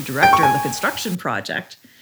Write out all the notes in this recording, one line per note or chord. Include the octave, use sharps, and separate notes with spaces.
G5
C#6
G#5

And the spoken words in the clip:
director of the construction project